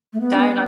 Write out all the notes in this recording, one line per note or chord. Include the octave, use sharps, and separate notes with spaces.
A3
B3
D4
B3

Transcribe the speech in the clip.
Don't I